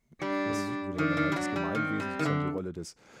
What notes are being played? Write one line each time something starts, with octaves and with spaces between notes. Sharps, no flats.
G3 D4
D#3 D4
D#3
G3
F#3
G3
D#3 C4
G3
D#3
D3